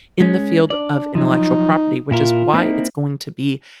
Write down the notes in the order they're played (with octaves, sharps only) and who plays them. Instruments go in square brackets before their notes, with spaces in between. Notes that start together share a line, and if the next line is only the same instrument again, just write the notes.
[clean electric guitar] G#3 C#4
[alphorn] D4 [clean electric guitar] D5
[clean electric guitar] F3 F#3 [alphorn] D#4
[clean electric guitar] A#2 E4 A#4 [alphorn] F4
[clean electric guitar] A#3 C4 E4 [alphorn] D#4